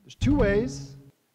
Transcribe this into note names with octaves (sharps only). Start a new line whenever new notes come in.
G#2
F#3
C#3